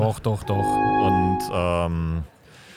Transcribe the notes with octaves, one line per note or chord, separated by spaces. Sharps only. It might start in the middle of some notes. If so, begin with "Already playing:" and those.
G#1 F#4 G#5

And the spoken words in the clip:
Doch, doch, doch. Und ähm,